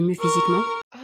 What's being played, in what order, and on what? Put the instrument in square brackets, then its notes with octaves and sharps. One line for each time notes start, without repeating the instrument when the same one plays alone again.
[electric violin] A#4 [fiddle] C#6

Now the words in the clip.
mieux physiquement?